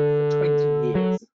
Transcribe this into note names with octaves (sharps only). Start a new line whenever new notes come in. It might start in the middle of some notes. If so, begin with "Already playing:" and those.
Already playing: D3 A4
F#3 A4